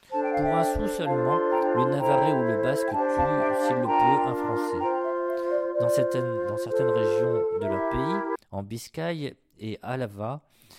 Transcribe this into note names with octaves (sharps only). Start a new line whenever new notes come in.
D4 A4 C5 A5
G5
F5
E5 G5
D4 F4 A4 C5 F5 A5
A5 C6
G5 A#5
A5 C6
E4 A4 C5 G5 A#5
G5
D4 G4 C5 F5 A5
F5 A5
E5 G5
F5 A5
C6
D4 F4 A#4 G5 A#5
F4 C5 G5 A#5
E5
E5
D5
F4 C5 D5
F4 A4 C5
E4 G4 A#4 E5